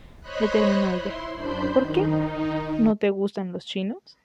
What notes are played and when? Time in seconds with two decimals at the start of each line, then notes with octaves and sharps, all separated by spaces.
0.21 C5 C#5 D#5 B5 F#6
0.97 E4 C6
1.34 F#2 D4 C5 B5 C6 G6
1.79 D#3 D#4